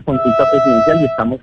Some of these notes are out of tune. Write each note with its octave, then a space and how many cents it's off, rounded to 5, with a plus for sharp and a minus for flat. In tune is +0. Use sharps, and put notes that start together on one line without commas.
E5 -5